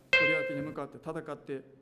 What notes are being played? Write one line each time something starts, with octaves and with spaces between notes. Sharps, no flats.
C5